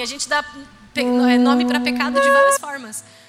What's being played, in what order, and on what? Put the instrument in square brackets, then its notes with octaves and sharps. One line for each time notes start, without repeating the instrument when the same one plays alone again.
[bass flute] B3
[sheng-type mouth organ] C#5